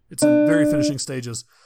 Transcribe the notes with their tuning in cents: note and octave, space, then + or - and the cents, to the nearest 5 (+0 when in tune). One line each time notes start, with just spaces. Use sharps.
D4 +25